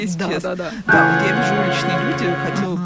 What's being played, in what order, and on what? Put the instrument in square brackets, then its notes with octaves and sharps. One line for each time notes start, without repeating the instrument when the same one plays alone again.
[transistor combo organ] C#3 [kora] E3 A3 [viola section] F4 C#5 F#5 [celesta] F#6 G6